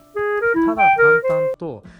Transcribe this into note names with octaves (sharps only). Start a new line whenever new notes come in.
G#4
A#4
E4
G5
A#4
C5